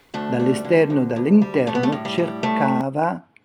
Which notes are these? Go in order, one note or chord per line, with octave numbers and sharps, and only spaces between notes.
D2 A3 D4
G3
D3
D2
D2
G3
G3 A3
B3
A3
A2
G3
G3
A2 A3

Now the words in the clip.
dall'esterno, dall'interno cercava